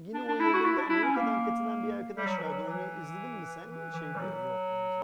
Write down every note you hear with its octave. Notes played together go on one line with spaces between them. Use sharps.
D4
D4
E4
F#4
E4
D4
E4
C#4
A#3
G3
F#3
E3
F#3
E3
E3
E3
G3
F#3